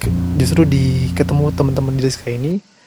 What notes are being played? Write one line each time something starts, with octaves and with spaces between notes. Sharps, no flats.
A#1 F2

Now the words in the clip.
justru di ketemu teman-teman di Rizka ini